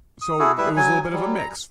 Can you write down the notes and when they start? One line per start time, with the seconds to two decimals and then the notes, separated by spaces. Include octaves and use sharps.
0.22 D#6
0.39 E4 F#4 G#4 A4
0.58 G3 E4 B4 E5
0.77 F#3 G#5
1.13 F#3 G3
1.39 A#5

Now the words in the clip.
So it was a little bit of a mix.